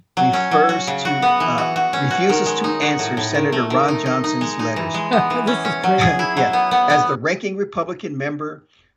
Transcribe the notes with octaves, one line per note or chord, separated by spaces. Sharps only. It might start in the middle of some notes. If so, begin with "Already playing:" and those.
F#3
C#4
F#3
F#4
C#3
F#4
B3
E3
F#4
F#4
C#4
F#4
D#3
G#3
D#4
F#4
A2
A2
D#3
A3
D#3
D#4
D#4
D#4
G#3
D#4
E3
G#3
B3
E3
C#4
C#4
F#3
G#4
E4
F#3
B3
B3
B3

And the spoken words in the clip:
refers to uh, refuses to answer Senator Ron Johnson's letters. this is crazy. yeah, as the ranking Republican member